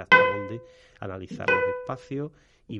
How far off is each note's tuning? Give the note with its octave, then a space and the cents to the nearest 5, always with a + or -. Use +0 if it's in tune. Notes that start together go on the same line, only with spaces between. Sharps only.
B4 +45
B4 +15